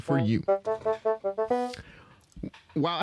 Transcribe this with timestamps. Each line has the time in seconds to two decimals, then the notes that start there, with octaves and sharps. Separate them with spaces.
0.08 E3
0.48 G3
0.66 A3
0.85 A3
1.05 A3
1.24 G3
1.38 A3
1.51 B3